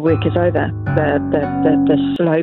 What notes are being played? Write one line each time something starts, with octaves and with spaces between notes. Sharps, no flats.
D#2 G#2 F#4 D6 E6 D#7
F#1 G#3 D5 G#5 F#6 D7
B3 C#4 F#4 C#5 D5 F#5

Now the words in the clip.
work is over. The the the, the slow